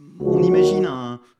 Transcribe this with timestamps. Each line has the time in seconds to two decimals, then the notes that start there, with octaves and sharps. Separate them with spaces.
0.21 C#2 C#3 F3 F#4
0.49 D#2 D#3 F#3